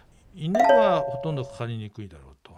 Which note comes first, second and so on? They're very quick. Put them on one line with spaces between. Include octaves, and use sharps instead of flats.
E5 F5 A5 C#5